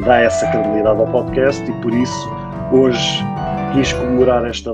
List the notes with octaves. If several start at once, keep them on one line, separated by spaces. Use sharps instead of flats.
F#2 E5
D5
D4 E5
F#5
E3 G5
B3
A#2
E4
F#3
C#4
C#3 A#5
C#3 A#5
B5
F#3 A#5
A#3
E2
A#3
D3 G5
A#5
G3 G5
E2 F#5
E5
C#4 D5
B4
B2 C#5
B4
A#3
D2 A#4